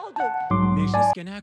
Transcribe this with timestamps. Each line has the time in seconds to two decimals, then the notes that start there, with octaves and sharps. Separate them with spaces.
0.16 F#5 A5
0.50 B1 G#2 F#3 C6 D6
0.94 D5 G#5 A5